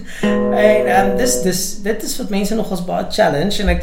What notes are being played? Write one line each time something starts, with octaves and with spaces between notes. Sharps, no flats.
B2 G#3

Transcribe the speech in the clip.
en ehm um, dis dis dit is wat mense nog as baie challenge en ek